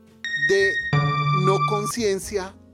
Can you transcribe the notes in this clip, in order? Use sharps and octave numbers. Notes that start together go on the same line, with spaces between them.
A#6
D3 D6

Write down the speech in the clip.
de no conciencia,